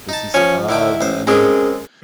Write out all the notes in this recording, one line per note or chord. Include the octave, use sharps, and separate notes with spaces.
D#4 A5
F3 C#4
D3 D#3 E4 G5
A1 C5
G#3 C4 C#4 G4 G#4 A#4